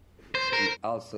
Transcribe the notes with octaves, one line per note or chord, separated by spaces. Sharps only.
C5
A#4